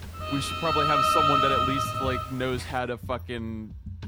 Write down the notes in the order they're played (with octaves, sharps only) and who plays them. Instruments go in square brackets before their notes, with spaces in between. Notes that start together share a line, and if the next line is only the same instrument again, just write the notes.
[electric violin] D#5 E6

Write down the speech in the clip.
we should probably have someone that at least like knows how to fucking